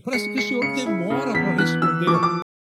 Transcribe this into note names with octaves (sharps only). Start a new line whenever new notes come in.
G#3 C#7
G#3 C#7
C#3 C#7
E4
C#3
E2 B6
E3 F#6
E3 E6
F3 D6
C#6
D6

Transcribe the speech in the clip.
Parece que o Senhor demora para responder.